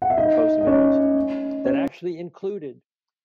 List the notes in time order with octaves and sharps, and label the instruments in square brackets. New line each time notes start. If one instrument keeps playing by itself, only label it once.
[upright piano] F#5
E5
D#4 D#5
D#5
C#4 C#5
C#4 C#5